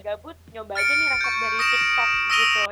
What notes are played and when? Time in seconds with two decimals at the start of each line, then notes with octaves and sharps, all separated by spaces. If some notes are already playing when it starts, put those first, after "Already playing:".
0.75 F6 A6 C#7 D7
1.21 C#6 G6
1.59 D#6 A#6 D7 E7
2.30 D#6 E6 A#6 D#7 F7 G7